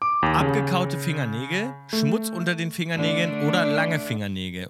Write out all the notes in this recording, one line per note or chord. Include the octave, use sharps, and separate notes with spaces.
D6
D#2
C#3
A3
D3 A3 D4